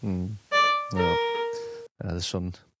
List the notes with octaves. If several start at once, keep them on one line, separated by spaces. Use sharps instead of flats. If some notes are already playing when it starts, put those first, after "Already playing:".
D5
A#4